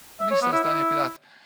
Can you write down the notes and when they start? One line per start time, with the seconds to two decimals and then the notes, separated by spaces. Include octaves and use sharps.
0.20 E5
0.31 C#5
0.42 B3
0.52 E4
0.63 E4